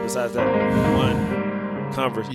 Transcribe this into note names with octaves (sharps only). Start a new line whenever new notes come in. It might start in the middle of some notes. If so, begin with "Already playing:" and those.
Already playing: G3 A#3
G#1 C4
A#3
G#3
A#3
G#3
G#2 A#3
G3
C#3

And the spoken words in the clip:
Besides that one conversation.